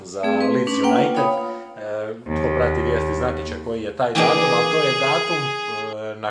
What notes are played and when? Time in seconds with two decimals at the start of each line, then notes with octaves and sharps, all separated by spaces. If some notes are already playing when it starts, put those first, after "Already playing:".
0.23 A3 C4 G#4
0.41 B4 C6
0.67 A3 C#4 D4 B4
0.83 A#3 B4 F#5 G5
0.96 F4
1.16 C#5 F5 B5 D#6
2.28 D#2
4.15 E3 A#3 D4 G#4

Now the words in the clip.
za Leeds United. Tko prati vijesti znati će koji je taj datum, ali to je datum na